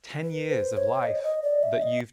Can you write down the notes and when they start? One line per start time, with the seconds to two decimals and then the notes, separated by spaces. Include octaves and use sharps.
0.24 B4
0.50 C5
0.77 C#5
1.03 D#5
1.23 D#5
1.43 D5
1.63 E5
1.82 D#5